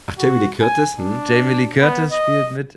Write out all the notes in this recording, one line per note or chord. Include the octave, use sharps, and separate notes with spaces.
F#4
G#5
D4
B3
D#5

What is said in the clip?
Ach, Jamie Lee Curtis? Hm? Jamie Lee Curtis spielt mit.